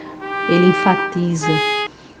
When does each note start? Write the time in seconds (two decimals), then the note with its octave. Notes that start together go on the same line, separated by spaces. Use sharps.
0.22 G4
1.42 G#4